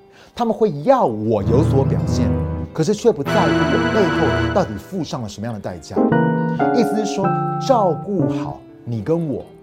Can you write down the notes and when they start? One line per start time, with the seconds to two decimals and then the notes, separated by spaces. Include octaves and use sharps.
1.42 E2 A#2 D3 E3 G3
2.01 E2 G#2 B2 D#3 F#3 B3
3.25 E2 A#2 E4 F#6
5.96 A3 A#3 C4 D#4 G4 G#4
6.12 C#3 E3 A#3 B4 A#5 F#6
6.59 C#4 D4 G#4 F5 F#5
7.23 D3 F3 G5 E6
8.20 C#3 D4